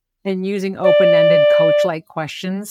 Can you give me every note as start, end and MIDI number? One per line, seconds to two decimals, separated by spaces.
0.83 1.83 74